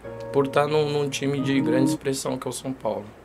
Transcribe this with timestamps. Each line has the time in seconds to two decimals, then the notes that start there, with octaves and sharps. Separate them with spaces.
0.03 A#2 A#3 F4 C#5
1.38 C#3 F3 G#3 D#4 D#5
1.55 A#4
1.72 C#5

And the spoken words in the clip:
por estar num, num time de grande expressão que é o São Paulo.